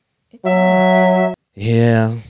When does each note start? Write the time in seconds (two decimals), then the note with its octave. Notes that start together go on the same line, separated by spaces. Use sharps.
0.45 F#3 E5